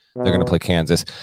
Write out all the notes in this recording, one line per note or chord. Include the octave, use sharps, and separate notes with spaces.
B2